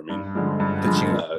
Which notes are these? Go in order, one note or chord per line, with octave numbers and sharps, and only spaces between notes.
G2
D3 F3 G#3
G2
D3 F3 G#3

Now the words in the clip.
I mean, Did you cool.